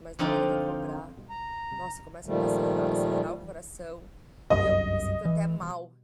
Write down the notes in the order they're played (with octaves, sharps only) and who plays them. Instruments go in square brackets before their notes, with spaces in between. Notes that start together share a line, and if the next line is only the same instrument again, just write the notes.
[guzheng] D3 F3 C4 D#4 F4
[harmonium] A#5
A#2 D#3 F3 G3 A3
[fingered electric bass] G1 C2 F#2 [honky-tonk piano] D#5
[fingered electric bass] E3